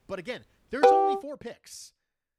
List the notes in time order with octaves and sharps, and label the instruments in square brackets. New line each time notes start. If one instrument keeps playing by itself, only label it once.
[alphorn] G4 [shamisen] B4 G5